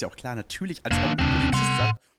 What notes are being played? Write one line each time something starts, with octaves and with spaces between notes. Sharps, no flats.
F1 A#3 D4
D#3
E1 D2 C3 C4 D4
C3 G3 B3 F#5 C6
A2